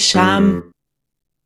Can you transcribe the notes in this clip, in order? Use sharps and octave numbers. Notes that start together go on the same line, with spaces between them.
G2
F2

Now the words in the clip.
Scham